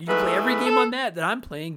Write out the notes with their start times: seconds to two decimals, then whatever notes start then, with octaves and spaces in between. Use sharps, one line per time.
0.08 G#2 E3 A3 B4
0.27 A4
0.47 B4
0.66 A4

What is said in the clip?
You can play every game on that that I'm playing.